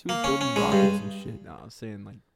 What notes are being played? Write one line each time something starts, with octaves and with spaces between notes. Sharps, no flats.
A#3
C#4
C#4
G#3
G2